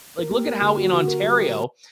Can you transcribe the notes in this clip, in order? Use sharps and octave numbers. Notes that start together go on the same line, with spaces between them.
A#4
A#3 G4
A#4
D3 G4
F#4
D3 F#4
A#4
G3 G4
A#4